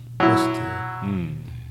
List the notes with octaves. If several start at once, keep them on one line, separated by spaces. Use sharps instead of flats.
F#3 E4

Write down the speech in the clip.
をして、うん。